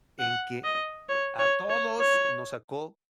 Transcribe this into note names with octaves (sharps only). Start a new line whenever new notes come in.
F#5
D#5
C#5
C#5
C#5
C#5